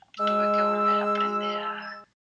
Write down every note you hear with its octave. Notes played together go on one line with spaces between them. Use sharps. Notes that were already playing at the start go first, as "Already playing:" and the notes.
G#3 E6